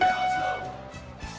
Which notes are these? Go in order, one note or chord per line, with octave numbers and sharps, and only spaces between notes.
F#5